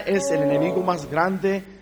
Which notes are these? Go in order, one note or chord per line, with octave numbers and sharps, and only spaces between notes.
C#4
B2 A3